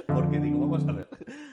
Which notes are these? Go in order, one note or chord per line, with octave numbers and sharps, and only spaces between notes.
F2 D3